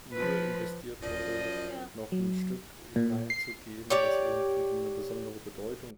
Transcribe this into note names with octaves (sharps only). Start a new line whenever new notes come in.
F3 B4
F#2 F3 D5 D#5
F#3
A#2
C7
G4 C#5 D5